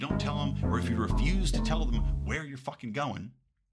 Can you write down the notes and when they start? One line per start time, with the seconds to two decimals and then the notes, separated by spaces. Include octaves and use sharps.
0.10 G1 G#3
0.63 F2 B2 F3 A#3
1.09 F1 G#2 B2
1.53 E1 A3 A#3
1.92 C#2